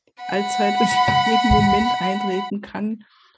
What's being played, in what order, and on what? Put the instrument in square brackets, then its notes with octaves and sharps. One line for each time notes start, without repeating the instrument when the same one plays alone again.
[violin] F#5 B5